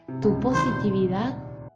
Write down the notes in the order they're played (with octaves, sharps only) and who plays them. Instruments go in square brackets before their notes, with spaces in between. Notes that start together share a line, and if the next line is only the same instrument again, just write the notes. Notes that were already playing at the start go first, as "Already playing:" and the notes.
[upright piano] C3
C#2 C#3
C3
[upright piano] D#2 D#3 [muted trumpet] C5
[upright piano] A#2
C3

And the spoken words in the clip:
tu positividad,